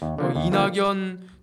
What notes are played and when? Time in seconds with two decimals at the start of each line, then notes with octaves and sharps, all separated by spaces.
0.02 D#2
0.18 D3 F3 A#3
0.35 D#2
0.52 D3 F3 A#3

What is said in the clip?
어, 이낙연